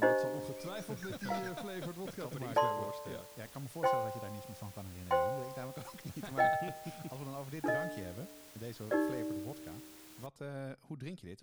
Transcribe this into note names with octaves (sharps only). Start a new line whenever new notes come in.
D4 G4 C5 D#5 A#5
A#4 F5 A#5
A4 D5 A5 C6
C5 G5 C6
C5 G5 C6
A#4 D#5 G5
D4 A4 D#5
D#4 G4 A#4 D5